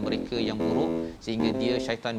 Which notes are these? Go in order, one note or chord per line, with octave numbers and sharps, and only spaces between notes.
F1
F#1
E2
D#2
C3